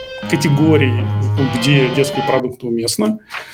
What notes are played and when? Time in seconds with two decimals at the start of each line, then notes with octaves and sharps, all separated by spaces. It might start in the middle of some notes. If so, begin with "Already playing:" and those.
Already playing: C5
0.23 G#3
0.61 G#2
1.00 G#2
1.37 F3 B4
1.57 C5
1.75 A3 C5
1.95 D5
2.15 D4 G#5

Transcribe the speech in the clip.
категорий, где детские продукты уместны,